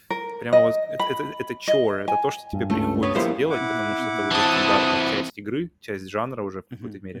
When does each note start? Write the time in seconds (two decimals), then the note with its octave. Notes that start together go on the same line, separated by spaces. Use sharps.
0.10 A#4
0.53 D#5
0.99 B5
1.68 D#5
2.08 G#5
2.53 G2
2.70 C#2 A3
3.03 B3 C#5 D#6
3.15 F3 A#3 B3 E4 G4 C5
3.50 E4 F#5 D6
4.31 E3 C4 A5 D#6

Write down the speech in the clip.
прямо вот это, это, это chore, это то, что тебе приходится делать, uh-huh, потому что uh-huh. это уже стандартная часть игры, часть жанра уже в какой-то uh-huh, мере.